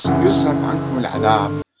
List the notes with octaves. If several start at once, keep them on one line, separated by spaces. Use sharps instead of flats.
F#1 C2 F#2 E3 E5 F#5
G#1 D3